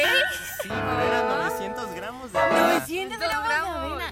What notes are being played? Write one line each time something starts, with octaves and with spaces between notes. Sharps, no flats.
F#6 G6 A6 A#6 F#7 G7
D2 G#2
B3 E4 A4
C#5 E5 A#5 D6 E6 B6
G#3 A#3 B3 C#4 E5 F#5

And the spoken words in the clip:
Sí, pero eran 900 gramos de avena. 900 gramos de avena.